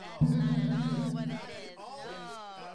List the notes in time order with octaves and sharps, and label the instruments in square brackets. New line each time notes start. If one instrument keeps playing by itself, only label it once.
[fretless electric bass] D3 E3 A#3 B3